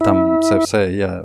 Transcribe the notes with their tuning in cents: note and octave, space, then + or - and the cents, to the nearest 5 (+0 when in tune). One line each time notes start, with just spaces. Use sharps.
E4 -25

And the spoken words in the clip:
там це все я